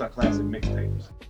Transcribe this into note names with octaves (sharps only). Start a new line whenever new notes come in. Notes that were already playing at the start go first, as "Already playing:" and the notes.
G1 G#3 D4
G1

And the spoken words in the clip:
are classic mixtapes.